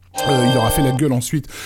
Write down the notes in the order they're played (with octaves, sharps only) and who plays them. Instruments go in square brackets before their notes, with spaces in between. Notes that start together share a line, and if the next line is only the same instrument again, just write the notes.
[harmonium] D#3 D4 G5 [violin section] C5 G6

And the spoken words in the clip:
Euh, il leur a fait la gueule ensuite